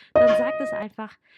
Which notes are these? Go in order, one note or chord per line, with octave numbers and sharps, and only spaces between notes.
D#5